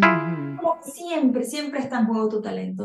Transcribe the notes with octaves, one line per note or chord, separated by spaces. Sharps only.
E4 F4 G#4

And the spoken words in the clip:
Siempre, siempre está en juego tu talento.